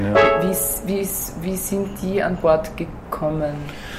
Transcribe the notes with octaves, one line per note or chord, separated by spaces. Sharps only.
G#4 A4 C#5 E5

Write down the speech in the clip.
Wie, wie, wie, wie sind die an Bord gekommen?